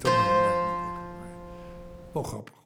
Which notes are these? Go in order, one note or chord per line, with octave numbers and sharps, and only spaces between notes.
F3 C5